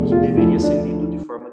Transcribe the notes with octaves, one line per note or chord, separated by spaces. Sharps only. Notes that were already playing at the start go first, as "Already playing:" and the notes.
Already playing: F1 E2 D3 F3
F4
D2 D3 F3 E4
D4